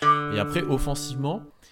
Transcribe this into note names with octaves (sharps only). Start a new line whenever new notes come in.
D3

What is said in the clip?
Et après, offensivement,